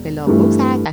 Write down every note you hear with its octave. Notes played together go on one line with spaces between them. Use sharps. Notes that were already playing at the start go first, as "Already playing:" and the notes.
Already playing: E1
G2 E3 A3 E4